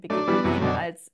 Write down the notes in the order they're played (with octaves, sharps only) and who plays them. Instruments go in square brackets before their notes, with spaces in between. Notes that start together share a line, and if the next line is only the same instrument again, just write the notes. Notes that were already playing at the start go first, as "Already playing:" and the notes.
[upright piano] F#3 A3 [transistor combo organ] D4
[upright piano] E3 G3 [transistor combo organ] B3
[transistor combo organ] F#2 [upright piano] C3 E3
[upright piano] B2 D3 [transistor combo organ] D4